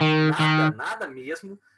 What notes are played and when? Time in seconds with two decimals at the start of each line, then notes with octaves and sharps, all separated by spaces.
0.01 D#3
0.39 D#3